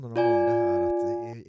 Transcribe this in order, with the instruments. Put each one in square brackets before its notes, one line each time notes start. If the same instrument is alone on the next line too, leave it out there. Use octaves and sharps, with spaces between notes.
[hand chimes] F4 D5 G#5